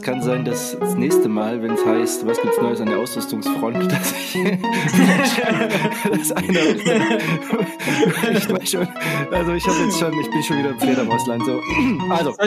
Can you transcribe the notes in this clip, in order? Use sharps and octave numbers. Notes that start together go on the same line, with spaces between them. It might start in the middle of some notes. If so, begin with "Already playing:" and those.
Already playing: G#3
F#5
D#3
D#5
B3 B4
F#3 G#4
E4 F#4
C#4
D#4 G#4
F#4
E4
B3 F#4
C#4 A#4
B4
A#4
G#3
B2 C#5
C#4
C#4 D#5
F#3 E5
C#4
F#3
A#3 A#5
F#3 G#5
B3 G#5
E5
E3
A#3 A#5
D#3
F#2
G#3
E4 A#5
C#4 C#6
E4 A#5
C#4 G#5
E3
C#3
B3 F#5
E5
E3
C#5
B1 A#5
A#3 B5
E4 C#6
B5
A#3
A#5
A#2 G#5
C#4 F#5
B2 A#5
D#4 C#6
C#6
A#1 B5
F#3 A#5